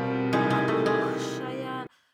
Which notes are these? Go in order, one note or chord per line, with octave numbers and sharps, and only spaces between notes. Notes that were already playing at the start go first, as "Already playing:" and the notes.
Already playing: B2 G3 C4 F4 A#4
C3 E3 G3 G#3 A#3 D#4
G#3
A3
G#3